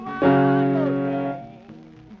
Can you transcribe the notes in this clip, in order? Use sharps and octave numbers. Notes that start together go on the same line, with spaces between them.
C#3 F#3 C#4